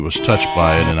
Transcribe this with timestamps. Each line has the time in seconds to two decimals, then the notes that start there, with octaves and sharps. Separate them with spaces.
0.16 E4 G4
0.28 D#5 G5
0.59 C#4
0.76 A#2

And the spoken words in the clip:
was touched by it, and